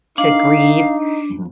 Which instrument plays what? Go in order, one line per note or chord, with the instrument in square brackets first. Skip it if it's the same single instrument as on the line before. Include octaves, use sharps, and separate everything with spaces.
[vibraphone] D4 [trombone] D#4 [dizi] F5